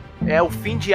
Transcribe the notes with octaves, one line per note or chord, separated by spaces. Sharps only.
B1 E2 F3 A3
A2
G2 D3